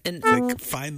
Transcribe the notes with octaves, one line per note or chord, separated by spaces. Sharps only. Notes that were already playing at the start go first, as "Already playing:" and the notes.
B3 A4